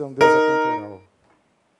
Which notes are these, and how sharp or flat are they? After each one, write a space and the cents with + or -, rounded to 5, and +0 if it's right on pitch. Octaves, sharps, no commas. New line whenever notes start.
D#4 +0 A#4 +0